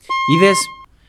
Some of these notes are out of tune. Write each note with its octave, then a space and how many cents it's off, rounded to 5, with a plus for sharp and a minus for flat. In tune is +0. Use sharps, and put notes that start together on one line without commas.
C6 +30